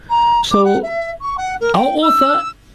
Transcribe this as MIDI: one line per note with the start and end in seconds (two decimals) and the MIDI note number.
0.09 0.41 82
0.50 0.61 86
0.64 0.77 78
0.83 1.11 76
1.21 1.37 85
1.37 1.54 78
1.60 1.71 70
1.75 1.95 79
2.02 2.49 88